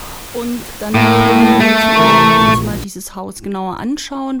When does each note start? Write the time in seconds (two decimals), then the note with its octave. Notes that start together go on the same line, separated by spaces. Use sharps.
0.94 A2 A#3
1.60 A3
1.95 C3 E3 A#4 C#6
2.38 A#1